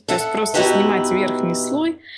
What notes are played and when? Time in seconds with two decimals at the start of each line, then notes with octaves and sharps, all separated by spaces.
0.08 A4 E5 F#5
0.54 B2 D#4 E4 F#4 G4 B4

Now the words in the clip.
То есть просто снимать верхний слой,